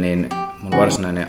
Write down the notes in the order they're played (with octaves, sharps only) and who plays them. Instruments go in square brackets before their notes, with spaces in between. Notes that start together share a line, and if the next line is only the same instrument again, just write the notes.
[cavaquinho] G4
[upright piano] C#3 E3 G#3 C4 [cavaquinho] F#4